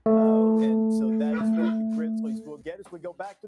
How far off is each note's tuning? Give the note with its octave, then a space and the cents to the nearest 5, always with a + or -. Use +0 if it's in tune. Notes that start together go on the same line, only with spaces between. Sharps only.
A3 +5
A3 +10